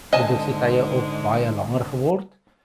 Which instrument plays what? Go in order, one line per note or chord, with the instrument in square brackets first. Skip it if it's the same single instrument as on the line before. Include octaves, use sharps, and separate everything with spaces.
[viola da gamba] G#2 D3 G#3 [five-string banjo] D#5 G#5 A5